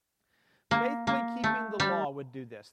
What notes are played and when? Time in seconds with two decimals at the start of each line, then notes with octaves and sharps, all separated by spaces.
0.71 A#3
1.07 A#3
1.44 A3
1.80 G3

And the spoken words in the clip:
Faithfully keeping the law would do this.